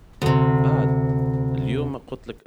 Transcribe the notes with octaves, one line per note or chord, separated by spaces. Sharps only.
D2 C3